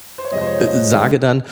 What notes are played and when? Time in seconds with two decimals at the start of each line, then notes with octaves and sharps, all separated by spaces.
0.18 C5
0.25 C#5
0.32 F2 C3 F3 G#3 D#5
0.41 C5
0.47 C#5
0.63 D#5
0.92 D#3 G#3